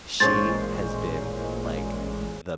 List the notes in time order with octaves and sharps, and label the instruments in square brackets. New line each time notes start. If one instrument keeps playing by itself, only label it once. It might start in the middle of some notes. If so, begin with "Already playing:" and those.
[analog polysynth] A1 A#2 G#3 [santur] C#4 G#4 C5 [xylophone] A6